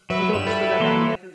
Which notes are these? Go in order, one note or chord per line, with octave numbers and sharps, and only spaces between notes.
F#3 B4 E5
G2 G3 E7
E4 A4 B4
E3 A#3 C6